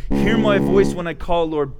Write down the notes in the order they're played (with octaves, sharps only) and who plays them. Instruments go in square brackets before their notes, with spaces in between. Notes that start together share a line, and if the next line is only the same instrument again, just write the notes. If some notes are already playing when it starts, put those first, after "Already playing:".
[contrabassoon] C#2